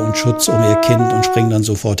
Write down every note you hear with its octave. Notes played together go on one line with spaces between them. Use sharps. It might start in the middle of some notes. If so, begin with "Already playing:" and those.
Already playing: D#4
E4
F#4